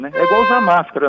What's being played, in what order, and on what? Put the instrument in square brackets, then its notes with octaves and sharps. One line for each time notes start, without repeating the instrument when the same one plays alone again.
[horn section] C5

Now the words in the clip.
Né? É igual usar máscara.